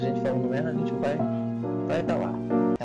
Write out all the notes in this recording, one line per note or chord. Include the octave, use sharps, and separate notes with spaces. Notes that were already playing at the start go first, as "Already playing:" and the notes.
Already playing: B2 G3 A#3 F5
B2
G3 A#3
A#2 E5
F#3 A#3 D4
A#2
F#3 A#3 D4